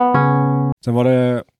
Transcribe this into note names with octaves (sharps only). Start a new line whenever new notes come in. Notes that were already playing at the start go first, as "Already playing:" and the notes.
Already playing: B3
C#3 C#4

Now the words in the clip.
Sen var det